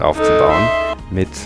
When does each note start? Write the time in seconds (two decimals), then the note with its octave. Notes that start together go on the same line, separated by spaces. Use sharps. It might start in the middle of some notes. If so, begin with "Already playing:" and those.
0.16 D#4 A4
0.51 E5 C6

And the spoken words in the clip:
aufzubauen, mit